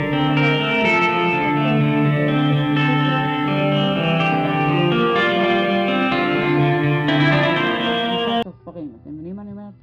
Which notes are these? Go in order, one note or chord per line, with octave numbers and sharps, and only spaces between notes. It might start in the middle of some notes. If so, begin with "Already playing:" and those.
Already playing: D3 A#4
C4
C4 A#4
A3
F3 A4
F3
D3
A3
D3
D3
C4
D3
C4 A4
C4
D3
G3
C4
E3
D3 G4
D3
F3
A#3
G3 F4
G3
G3
C4
D3 F4
D3
D3
D3
C4 E4
E4
F3 D4
E4
A#3 C5
A#3
A#3
A#3